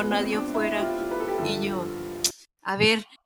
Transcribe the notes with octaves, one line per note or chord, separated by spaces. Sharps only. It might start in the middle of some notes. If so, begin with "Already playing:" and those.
Already playing: A2 F3 A3 B3
C4
D4
E4
G4
F4
B4
A4
G4
G2 D3 F3 A4